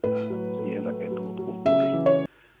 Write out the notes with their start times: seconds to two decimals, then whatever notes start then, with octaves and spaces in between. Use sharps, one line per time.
0.04 A2 B4
0.30 F#3
0.58 A3
0.84 A3
1.12 F#3
1.39 F#3
1.65 C#3 E5
1.93 E3
2.06 C#5